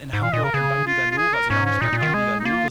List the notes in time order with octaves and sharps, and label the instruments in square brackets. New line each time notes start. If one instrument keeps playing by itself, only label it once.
[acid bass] G#2
[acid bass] A#2 [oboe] F5
[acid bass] A#2 [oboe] D#5
[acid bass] C#3 [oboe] A#4
[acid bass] C#3 [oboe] G#4
[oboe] F4
F4
G#4
A#4
[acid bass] G#2 [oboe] C#4
[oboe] C#4
[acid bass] A#2 [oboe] D#4
[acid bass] A#2
[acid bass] D#3 [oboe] F4
[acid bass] G#3 [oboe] G#4
[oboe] D#4
[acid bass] A#3 [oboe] F4